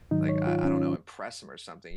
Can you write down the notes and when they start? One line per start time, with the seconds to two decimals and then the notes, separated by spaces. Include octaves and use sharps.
0.11 G#2 D#3 F#3 D#4
0.29 C#5
0.47 F4
0.64 C#4